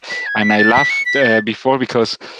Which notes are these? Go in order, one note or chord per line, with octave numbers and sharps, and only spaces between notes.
B6
G#6
B6
A6
B6
C#7
B6
A6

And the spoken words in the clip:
And I laughed uh, before because